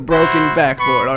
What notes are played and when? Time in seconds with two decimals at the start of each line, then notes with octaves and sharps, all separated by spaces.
0.11 E4 F#4 C5
0.79 B3 B5 C#6